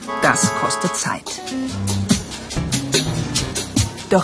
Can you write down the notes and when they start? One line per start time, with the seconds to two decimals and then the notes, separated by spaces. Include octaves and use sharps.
0.08 A3 G#4 C#5 B5 C#6
1.38 F#4
1.51 C4
1.71 G2
2.06 G#3
2.56 D2 G2 C3 E3
2.71 C3 C#4
2.94 D#3 C4
3.06 F1 A#2 D#3 E3
3.22 B2 D3
3.38 F1 B1 A2 C3